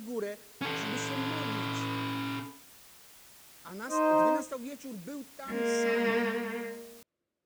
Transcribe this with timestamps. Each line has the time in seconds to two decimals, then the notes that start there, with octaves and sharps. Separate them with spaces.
0.61 C#4 A4
3.89 D#4 C5 D#5
5.47 G#3 A#3